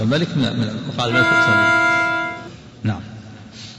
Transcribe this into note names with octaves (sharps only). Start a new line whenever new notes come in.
E4 F5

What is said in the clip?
الملك من قال الملك ائتوني نعم.